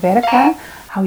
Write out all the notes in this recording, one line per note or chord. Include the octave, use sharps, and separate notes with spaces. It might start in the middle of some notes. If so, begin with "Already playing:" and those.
F5 F#5 A#5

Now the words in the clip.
werken, hou